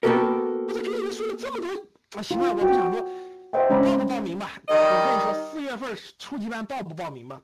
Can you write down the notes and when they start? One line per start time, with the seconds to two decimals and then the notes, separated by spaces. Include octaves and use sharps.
0.03 A#3 B3 F#4 G4 A4 A#4
2.31 F4
2.61 F#4 G5
3.53 C5 D#5 E5 F#5 G5
3.70 G#3 C#4 C5 D5 A#5 B5
4.69 D#3 G3 D#5